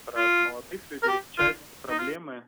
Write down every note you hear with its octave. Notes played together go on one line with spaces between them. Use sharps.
F4
A#4
G4
F4
D#4
F4